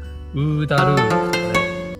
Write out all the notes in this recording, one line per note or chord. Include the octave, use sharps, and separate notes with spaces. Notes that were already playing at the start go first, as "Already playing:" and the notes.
F#3
A4
F3
C5
C#5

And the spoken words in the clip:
ウーダループとかね、